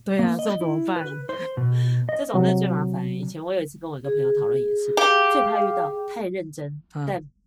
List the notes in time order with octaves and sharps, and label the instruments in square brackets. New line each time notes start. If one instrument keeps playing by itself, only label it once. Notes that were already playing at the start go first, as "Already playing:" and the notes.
[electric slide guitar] A#3
D#5
E4
B4
C5
B2
D#5
[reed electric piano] C3 F#3
[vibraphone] G#4
[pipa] G4 [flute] F5